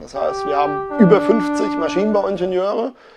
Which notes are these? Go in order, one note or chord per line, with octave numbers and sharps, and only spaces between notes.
G4
D4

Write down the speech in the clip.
Das heißt, wir haben über 50 Maschinenbauingenieure,